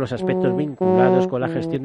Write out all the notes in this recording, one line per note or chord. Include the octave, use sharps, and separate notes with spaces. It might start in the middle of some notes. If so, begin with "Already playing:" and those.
F#3
F#3
E3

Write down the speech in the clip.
los aspectos vinculados con la gestión